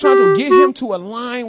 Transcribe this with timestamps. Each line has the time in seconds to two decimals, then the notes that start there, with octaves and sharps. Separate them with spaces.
0.04 G4
0.51 F#4